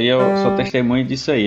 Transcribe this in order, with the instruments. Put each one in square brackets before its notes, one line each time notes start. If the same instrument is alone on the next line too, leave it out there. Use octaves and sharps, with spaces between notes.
[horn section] G3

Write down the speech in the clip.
E eu sou testemunho disso aí.